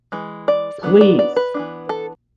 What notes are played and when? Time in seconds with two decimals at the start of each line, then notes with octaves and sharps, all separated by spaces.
0.12 E3 G#3
0.48 D5
0.83 F#3 B3 D4
1.01 D5
1.19 D5
1.36 B4
1.54 E3 B3 D4
1.89 A4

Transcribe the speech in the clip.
please,